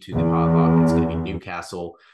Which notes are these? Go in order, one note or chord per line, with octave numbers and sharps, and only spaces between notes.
E2